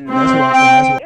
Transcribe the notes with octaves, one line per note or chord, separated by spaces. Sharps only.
C4
G5